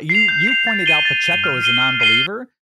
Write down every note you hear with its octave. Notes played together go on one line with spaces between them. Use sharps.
C7
F7
G6
C7 F7
A6
D#7 G7
A6
D#7 G7
F6
C7 D#7 G7
F6
C7 D#7 G7